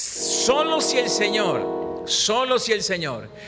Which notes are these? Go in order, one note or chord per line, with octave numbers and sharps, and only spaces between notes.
F2 G#3 E4 F#4 A#4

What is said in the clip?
Solo si el Señor, solo si el Señor